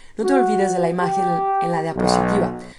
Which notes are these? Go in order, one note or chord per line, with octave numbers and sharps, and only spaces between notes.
F#4
G4
B1